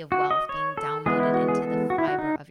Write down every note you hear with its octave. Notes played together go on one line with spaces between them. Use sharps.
F#4
D#5
C#5
A4
E3 G#3 B3 G#4
E4
F#4
G#4
A4
F#4
E4
F#4
D#4